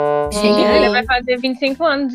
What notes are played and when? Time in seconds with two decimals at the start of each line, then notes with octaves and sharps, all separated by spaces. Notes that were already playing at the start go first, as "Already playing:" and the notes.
Already playing: D3
0.33 G#3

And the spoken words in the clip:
Júlia aí. vai fazer 25 anos.